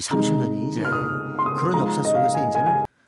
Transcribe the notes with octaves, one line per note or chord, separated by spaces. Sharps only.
C3 G#3 D#4 A#5
F6
D#6
C6
D#6
F3 G#3 D#4 A#5
D#5
F5
G#5
G#5
G#5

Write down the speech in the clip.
30년이 이제 네. 그런 역사 속에서 이제는